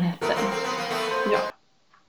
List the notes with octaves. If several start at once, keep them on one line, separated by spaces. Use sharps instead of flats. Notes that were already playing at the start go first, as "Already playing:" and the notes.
A3 B3 A#4
A#3 C4
C4
B3
A#3
A3 B3
C5
C5
G#3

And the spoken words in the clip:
hette ens. Ja.